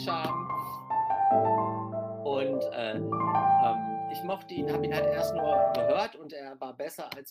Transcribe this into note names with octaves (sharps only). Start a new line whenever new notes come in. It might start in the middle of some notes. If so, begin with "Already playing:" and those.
Already playing: C3 G3
D6
C6
C6
A5
G5
A2 G3 E5
A5
C6
E5
C5
D5
A2 E3 G3
D6
C6
A5
G5
E2 D3 A3
D5
E5
G5
D5
E5
D5